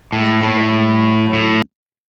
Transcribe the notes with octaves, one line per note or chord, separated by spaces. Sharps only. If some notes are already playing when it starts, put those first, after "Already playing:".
A2
A2
A2